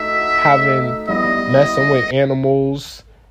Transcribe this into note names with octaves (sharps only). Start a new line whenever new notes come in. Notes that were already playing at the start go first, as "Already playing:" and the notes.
Already playing: A3 D#4 F#4 E5
G3 B3 E4 D#5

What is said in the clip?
having messing with animals